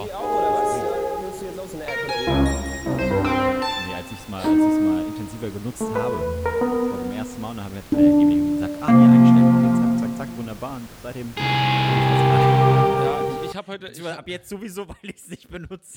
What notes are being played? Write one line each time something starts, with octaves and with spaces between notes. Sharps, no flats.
D#2 G#4
A#4
G#5
C#2
A#6
A#6
C2
C5
G2
C4
A5
D#4
A3
B4
E2
A#4
B3
D4
C3 F3 A#3
C2 G#4
G4 A#4